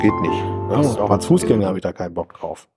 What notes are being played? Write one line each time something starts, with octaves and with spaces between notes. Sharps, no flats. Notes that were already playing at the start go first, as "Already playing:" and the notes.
Already playing: F1 F2 F3 A3 G5 A5
C6
G1 G2 F3 A3 A5
F1 F2 C3 A3
F3 A3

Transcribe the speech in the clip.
geht nicht. Ja, und auch als Fußgänger habe ich da keinen Bock drauf.